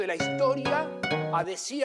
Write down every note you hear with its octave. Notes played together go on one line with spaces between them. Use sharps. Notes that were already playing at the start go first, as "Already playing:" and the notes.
C#3 F#5
F#3 B3 G#5
F#5
D#3 G#5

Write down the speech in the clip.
de la historia a decir